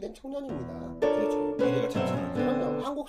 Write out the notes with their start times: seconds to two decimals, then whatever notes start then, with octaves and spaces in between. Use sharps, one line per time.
0.49 E2
1.02 D4 F4 A4 A#4 C#5 D5
1.59 C#4 B4 C5 F#5
1.94 G2 B2 F#3 C4 E5 F#5
2.14 F2 C#4
2.35 D3 B3 C4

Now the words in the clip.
된 청년입니다. 그렇죠. 미래가 창창하죠. 그럼요. 한국